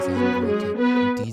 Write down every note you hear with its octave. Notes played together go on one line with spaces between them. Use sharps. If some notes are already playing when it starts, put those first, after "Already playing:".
Already playing: F#3 C#4
B3 B4
G#3 G#4
B3 B4